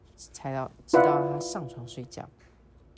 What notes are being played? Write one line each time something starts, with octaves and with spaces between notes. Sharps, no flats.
E4 F4 B4 D5 E5 F#5